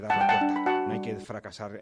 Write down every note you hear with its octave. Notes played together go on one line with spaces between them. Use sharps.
F#5 A5
G3 G5
F#5 A5
D4
B5
F#4 F#5 A5
G3